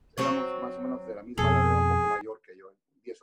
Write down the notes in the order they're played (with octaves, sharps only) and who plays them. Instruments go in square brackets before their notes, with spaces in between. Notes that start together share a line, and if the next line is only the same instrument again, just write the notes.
[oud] F#3 C4 C#5
[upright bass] F2 B2 [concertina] G#4 [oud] A4